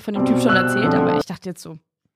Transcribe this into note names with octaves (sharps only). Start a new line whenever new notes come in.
B2 G3 C4
E6 F#6
D3 F3 A3 C4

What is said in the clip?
von dem Typ schon erzählt, aber ich dachte jetzt so,